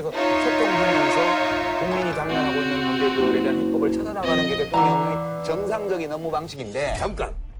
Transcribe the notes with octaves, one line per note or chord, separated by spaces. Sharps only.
D#4 F4 C#5 E5
C4 F#4
F#1
F2 D#5
E3 D5 F#5 A#5 D6